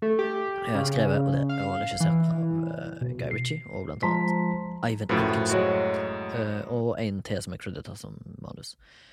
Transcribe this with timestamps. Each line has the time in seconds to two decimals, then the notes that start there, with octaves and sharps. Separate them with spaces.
0.02 A3
0.19 G4
0.75 C#3
1.49 F5
2.00 E3
3.01 B2
3.31 C7
4.03 F3 G#3 A5 A#5 C6 B6
5.09 F#2 A2 F3 F#4 B4
5.49 F#3 G#3 F#4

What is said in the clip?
Eh, Skrevet og, det, og regissert av eh, Guy Ritchie og blant annet Ivan Atkinson. Eh, og en til som er credita som manus.